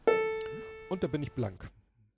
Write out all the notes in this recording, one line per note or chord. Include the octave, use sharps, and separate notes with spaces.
A4